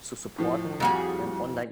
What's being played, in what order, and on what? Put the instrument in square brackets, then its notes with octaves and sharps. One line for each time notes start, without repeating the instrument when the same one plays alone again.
[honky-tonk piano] A2 F3
[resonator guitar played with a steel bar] F2 [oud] G3 F#4 G#4